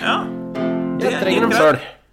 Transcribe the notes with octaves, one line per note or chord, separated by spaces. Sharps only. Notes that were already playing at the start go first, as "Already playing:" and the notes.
Already playing: C3 F3 A3
C3 F3 A3
A2 F3 C4 E4